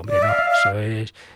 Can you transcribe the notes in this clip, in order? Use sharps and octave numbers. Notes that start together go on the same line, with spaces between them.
D5
E5
F5
F5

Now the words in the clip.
Hombre, no, eso es,